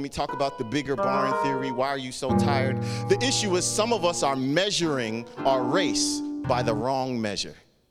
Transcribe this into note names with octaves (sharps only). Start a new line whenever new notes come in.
B4
G3
G#3
A#4
G2 A#2 C5 D#5
A#3 B3
A3 D4 F4 G4 A4
F2 C3 D4